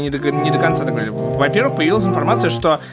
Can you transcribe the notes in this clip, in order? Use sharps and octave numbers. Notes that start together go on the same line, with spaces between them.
F4
C3 D#3 F#4
C3 D#3
A#2 F#4
G4
F#4
G4
F#4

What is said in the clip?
не до, не до конца договорили. Во-первых, появилась информация, что